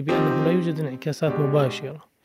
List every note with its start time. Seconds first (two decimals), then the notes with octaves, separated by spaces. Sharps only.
0.09 F3 C4 D#4 G4
1.27 B2 G#3 D4 G4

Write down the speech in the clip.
بأنه لا يوجد انعكاسات مباشرة.